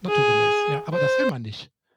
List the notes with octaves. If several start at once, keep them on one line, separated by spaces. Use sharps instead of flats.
G#4
C5